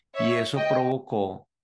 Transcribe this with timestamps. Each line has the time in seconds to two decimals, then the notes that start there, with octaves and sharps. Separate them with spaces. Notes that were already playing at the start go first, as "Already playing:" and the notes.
0.15 C#5 E5
0.55 D#5 G5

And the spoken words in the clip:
y eso provocó